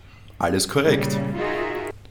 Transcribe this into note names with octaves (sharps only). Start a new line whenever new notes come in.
A#2 C#3 G3
D#4 F4 F#4 G#4 A#4 E5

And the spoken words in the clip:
Alles korrekt.